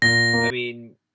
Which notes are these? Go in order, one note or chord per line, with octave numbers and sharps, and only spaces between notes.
A#2 A#6
A#3